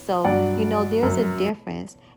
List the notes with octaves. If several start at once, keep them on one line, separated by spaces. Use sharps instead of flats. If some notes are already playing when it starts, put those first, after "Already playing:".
G2 F#3 D5 F#5
F#2 F#3